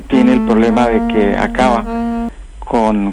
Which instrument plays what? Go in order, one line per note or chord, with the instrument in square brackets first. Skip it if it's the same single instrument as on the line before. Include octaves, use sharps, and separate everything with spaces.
[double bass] A3
A#3
G#3
A#3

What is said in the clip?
tiene el problema de que acaba con,